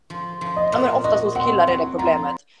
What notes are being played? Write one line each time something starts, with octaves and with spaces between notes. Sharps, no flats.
F3
F3
D#5
A#2
F#4 D#5
C4 F#5
F#3 F#5
F3 A#5